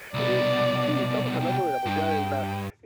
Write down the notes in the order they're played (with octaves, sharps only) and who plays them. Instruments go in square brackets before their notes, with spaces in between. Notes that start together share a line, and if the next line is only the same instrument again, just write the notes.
[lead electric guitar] C2 B2 [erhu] D5
[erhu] G5
[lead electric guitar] G2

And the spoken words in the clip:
Eh, si estamos hablando de la posibilidad de una